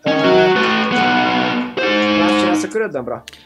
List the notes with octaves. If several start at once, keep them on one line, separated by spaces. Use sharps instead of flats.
C#4
F#3 F#4
A3 B4
B1 B3
D#4 C5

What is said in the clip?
Uh, más csinálsz a körödben, bra?